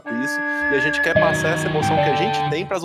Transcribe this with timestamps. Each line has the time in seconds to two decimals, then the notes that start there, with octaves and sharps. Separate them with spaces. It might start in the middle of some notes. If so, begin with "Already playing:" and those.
0.07 D4 G#6
1.16 D#3 F#3 D#5
1.82 G#2 D#3 G5
1.97 D3 A4 D5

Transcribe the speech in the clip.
com isso, e a gente quer passar essa emoção que a gente tem para as